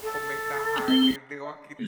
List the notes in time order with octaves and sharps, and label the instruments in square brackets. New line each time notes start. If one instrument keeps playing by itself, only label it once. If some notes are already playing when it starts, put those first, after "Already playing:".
[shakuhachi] A4
[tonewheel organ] C4